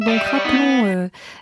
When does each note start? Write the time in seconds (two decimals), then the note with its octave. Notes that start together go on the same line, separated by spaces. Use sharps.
0.01 E5
0.07 G3 D#5
0.17 E5
0.26 D#5
0.36 C#5
0.44 B3 D#4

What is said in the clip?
Donc, rappelons